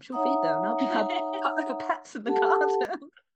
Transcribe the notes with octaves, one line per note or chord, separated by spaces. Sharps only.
D#4 C#5 E5 F#5 A#5 D#6
G4 A4 F#5 A5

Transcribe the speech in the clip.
She'll feed them. They'll be her, her pets in the garden.